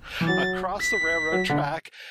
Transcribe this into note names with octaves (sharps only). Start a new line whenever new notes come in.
E3
F#3 A6
B6
F#3
D3